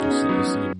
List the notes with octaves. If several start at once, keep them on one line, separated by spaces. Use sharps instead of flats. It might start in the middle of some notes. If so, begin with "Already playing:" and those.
Already playing: C#4 D#4 F#4 G#4
B3 D#4
F#3 B3
F#3